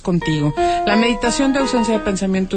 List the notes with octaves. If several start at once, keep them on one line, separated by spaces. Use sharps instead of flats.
A#4
F4
B4
D#4 A#5
G#5
G#4 B4 A#5
A#5
D#4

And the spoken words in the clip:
contigo. La meditación de ausencia de pensamiento